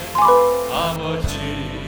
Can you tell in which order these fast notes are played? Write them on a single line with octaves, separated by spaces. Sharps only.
C6 G#5 D6 B5 B4